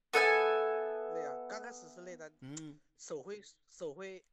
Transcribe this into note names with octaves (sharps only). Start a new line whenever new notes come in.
B3 A4 E5 G#5